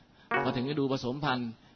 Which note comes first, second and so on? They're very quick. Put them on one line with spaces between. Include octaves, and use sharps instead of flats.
A#3 F#4 C#3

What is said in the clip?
พอถึงฤดูผสมพันธุ์